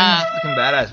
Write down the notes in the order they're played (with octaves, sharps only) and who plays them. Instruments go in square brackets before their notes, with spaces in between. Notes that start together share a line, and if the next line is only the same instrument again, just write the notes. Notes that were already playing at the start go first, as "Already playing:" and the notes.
[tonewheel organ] E5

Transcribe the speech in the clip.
Marion's fucking badass.